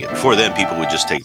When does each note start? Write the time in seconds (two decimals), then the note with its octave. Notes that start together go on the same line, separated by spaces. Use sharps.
0.02 D5
0.08 E2 D3 C5 E5
0.26 G5
0.34 D5 F#5
0.51 A5
0.58 E5 G5
0.84 E5 G5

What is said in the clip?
it. Before then, people would just take